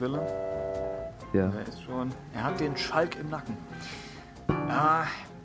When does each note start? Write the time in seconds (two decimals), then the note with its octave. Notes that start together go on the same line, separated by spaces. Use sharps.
0.13 G2 E5
2.48 C3 F#3 A#3
4.49 B2 D3 E3 F3 D4 D5